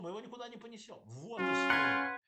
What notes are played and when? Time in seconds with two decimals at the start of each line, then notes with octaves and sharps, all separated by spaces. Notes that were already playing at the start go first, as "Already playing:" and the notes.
1.39 F#3 C#4 F4
1.70 B4 F#5 C6 G#6